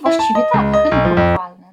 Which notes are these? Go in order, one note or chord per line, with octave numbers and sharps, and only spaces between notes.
E4
A5
D#5
C#2
D#5
B1
F3
F2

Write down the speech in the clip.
właściwie tak, hymn pochwalny